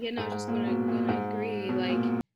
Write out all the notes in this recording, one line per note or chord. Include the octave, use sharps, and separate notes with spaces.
G#2
G#2
A#2
B2
A#2
G#2
B2
A#2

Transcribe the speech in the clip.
yeah no I was just gonna gonna agree like